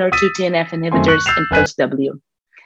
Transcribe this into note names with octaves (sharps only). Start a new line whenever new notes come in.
D#6 E6 A6 B6 D#7
F#2 D#3 A3 C4 G#5 C6
C#6 F#6 F#7
E6 G6 A6 C7 E7 F7
F#1 B4 G#5 F#6 B6 D#7